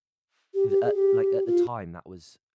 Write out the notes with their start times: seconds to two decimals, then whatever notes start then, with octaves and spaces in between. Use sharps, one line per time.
0.54 G4
0.69 G4
0.83 G#4
0.95 G4
1.46 F4